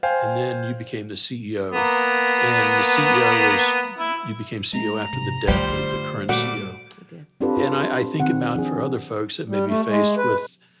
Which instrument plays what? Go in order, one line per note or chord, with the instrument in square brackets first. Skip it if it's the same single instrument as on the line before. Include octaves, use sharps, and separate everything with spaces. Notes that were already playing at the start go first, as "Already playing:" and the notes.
[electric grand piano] C5 F5 G5 G#5
[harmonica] A#3 B3
E4
[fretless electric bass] G#3 A3 [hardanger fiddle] A#5
[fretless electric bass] G#2 C3
[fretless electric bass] G2 [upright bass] D3 A3 [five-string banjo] F3 G3 G4 [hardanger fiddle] C5
[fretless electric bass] A#2 [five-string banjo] G3 A3 F#4 [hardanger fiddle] D6
[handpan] C4 D4 F4 G4 A4 B4
F4
D#3 C4 F#5
F3 D4 G#4
[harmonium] G3
A3
G#3
B4